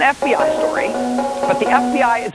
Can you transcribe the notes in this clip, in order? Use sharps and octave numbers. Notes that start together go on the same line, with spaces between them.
C#4
D#4
D#4
C#4
B3
C#4
C#4
B3